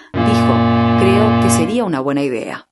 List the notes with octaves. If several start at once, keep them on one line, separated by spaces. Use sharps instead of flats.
F#2 A#2 A#3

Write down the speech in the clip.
Dijo, creo que sería una buena idea.